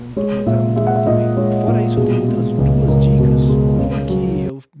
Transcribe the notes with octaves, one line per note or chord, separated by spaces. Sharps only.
G#3 C#5
A#2 E5
G#3 E5
F#5
E5
A#2 D#5
G#3 C#5
A#2
B2 G#4
G#3
C#2
C#2 A#4
B2
G#3
C#3
F#3